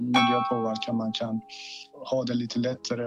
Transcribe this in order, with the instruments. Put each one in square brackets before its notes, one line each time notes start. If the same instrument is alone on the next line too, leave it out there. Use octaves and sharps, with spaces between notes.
[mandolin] G5 C#6 E6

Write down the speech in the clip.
miljöpåverkan. Man kan ha det lite lättare